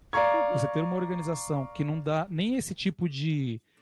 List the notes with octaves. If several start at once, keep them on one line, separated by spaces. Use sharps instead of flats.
D5 F5 A#5 C#6 G#6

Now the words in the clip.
você ter uma organização que não dá nem esse tipo de.